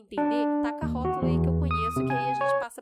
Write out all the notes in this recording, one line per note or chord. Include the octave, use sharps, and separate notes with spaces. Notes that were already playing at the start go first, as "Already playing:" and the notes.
D4
D#2
F#4
E2
D#6
C3
G#5
C#5